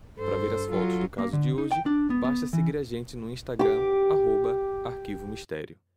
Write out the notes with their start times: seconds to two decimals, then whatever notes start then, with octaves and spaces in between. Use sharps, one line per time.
0.17 G2 A4 C5
0.70 F#3 F4
1.18 A#3
1.33 D3
1.58 D#4
1.72 G5
1.86 D4
2.10 B3
2.24 B3
2.53 E3
3.59 G4 D6